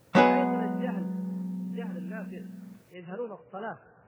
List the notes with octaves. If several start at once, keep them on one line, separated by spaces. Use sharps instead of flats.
F#3 G#3 B3 F#4 G#4 B4